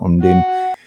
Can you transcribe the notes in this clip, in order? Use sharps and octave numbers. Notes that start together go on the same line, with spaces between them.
F#4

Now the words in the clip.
um den